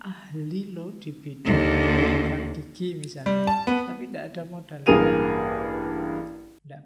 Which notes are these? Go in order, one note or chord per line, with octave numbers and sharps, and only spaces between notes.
D#2 D3
G3
A5
B3
A1 G2 A#3 G#4 D#7 F7